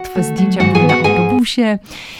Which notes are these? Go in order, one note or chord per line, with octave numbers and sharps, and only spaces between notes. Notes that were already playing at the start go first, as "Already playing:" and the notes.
Already playing: F#4 F#5
A3
F#3
G#2 F#4 F#5
G#4 G#5
B3
F#4 F#5
G#2 G#4 G#5